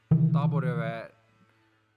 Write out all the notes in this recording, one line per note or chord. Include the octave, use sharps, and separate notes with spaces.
C3 D#3 E3